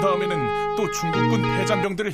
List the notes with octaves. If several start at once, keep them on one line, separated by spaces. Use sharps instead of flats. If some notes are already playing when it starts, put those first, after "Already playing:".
Already playing: D#3 G#3 G#4
B2 A#3 D#4 A#4
G#4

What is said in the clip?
다음에는 또 중국군 패잔병들을